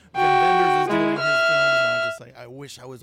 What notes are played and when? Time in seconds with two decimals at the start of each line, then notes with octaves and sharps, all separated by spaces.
0.16 F#4 G5
0.88 G#3 E4
1.18 E5 F6